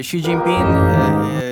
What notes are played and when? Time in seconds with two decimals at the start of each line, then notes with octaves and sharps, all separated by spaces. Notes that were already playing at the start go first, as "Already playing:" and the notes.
0.24 A#3 D#4 F4 G4 A#4 B4
0.57 A1 F#2 G3 C#4 D#5
0.93 G#2 D#3